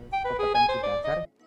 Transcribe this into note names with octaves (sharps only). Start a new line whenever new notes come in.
G5
B4
G#4
G#5
C5
D5
D#5